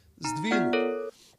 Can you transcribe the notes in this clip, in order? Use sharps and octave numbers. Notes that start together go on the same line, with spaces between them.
D#4 A#5
B3 F4 D5 F#5
A4 A#4 C#5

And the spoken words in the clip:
сдвинуть.